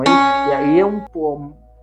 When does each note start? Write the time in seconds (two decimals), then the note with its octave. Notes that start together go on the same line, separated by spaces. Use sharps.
0.06 C#4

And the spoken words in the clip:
aí, e aí é um.